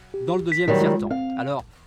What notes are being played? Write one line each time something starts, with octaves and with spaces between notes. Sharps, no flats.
G4
B6
D#3 F#3 G3
G#3 F4
C4 F5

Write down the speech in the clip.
dans le deuxième tiers-temps. Alors,